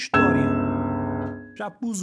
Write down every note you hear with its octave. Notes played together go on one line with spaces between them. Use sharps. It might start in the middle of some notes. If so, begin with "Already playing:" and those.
G1 C#2 E6 G#6 E7